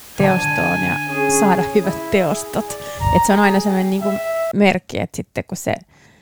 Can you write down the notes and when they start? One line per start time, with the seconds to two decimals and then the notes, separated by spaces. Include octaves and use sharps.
0.20 D3 G#5 A5
1.08 C#4 G#4
1.84 E4
2.29 G#4
2.69 D5
3.00 A#5
3.29 G#4
3.66 G5
4.02 E5